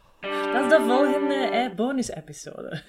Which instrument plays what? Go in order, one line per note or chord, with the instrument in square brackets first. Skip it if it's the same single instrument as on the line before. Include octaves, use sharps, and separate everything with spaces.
[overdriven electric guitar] G3 [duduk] D4